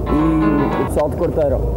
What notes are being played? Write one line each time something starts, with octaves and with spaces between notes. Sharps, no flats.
D3 E3 A3
F3 A#3 F#4
A2 G#3 D4
C3 G3 B3 G4
F#3 A#3 B4 C#5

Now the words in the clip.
E o pessoal de Corteira,